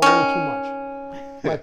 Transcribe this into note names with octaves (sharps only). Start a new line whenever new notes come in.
D#3 C#4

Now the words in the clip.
a little too much. Like